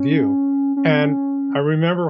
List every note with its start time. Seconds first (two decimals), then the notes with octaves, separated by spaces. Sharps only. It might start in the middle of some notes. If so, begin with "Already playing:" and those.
Already playing: C#4
0.76 C#4
0.90 C4
1.02 C#4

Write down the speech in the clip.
view. And I remember